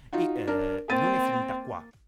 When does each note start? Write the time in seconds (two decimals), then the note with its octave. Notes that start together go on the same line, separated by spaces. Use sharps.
0.13 D#4 F4 F#4
0.47 D4 A#4
0.90 A#3 C4 A6 D#7